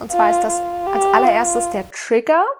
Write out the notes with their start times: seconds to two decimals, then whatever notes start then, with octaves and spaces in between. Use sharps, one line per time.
0.11 F4
0.49 F4
0.87 G4
1.25 F4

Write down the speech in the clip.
Und zwar ist das als allererstes der Trigger,